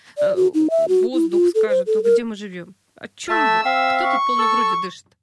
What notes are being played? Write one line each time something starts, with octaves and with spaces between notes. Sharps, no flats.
D5
F#4
D#4
E5
F#4
E4
F4
A4
C5
A4
A#4
A3 E5 A5 E6
C4 E5 F5
C#6
A4 E6